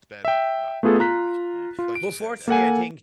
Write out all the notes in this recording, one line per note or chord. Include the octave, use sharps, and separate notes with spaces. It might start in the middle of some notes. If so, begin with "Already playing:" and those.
E5 G5
A3 B3 F4 G#4 A4
F4 A#5 F#6 B6
F4
D7
A#3 A4 F#5 G#5